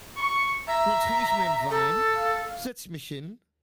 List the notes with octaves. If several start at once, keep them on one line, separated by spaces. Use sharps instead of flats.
C#6
E5 A#5
A4
F5